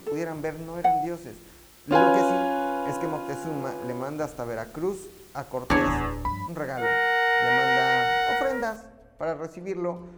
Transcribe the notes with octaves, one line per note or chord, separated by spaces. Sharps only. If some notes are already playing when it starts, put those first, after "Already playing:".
A4
F#5
C#4 F4 B4 G#5
E2 E3 A#3 D4 C#5
D1 A1
G2 F3 B5
A#4 F#5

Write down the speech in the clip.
pudieran ver, no eran dioses. Lo que sí es que Moctezuma le manda hasta Veracruz a Cortés un regalo. Le manda ofrendas para recibirlo,